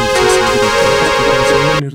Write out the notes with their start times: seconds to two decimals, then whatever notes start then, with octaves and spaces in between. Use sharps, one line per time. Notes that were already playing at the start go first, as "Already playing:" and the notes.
Already playing: G#4 C5
0.15 F#4 A#4
0.46 G#4 C5
0.62 A#4 C#5
0.77 A#4 C#5